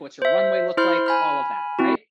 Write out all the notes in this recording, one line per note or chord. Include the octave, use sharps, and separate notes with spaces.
C5 E5
E4 C5 C6 F6
G#5 B5 F6
C4 E4 F#4